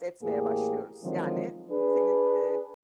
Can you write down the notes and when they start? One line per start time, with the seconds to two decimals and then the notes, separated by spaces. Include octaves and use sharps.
0.22 E2 A2 A#3 G4 G#4
1.03 D3 D#3 F3 F#3 G#3 C4
1.70 D4 G#4 B4